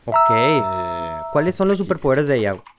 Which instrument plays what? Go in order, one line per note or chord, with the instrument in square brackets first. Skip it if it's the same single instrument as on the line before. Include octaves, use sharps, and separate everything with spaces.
[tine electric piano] E5 A#5 E6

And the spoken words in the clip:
Ok. Eh, ¿Cuáles son los superpoderes de ella?